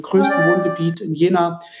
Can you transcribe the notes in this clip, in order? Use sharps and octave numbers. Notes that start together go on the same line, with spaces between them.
C#4
G5
D5